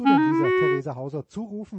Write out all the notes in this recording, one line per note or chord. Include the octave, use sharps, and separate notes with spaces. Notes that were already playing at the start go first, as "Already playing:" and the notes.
C#4
D#4
E4
F#4